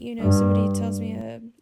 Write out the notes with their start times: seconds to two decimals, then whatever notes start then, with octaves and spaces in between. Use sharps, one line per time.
0.20 G2